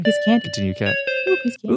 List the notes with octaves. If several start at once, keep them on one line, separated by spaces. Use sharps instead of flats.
D5
C#5
C5
C5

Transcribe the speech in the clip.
Ooh, piece candy. Continue, Kat. Ooh, piece candy.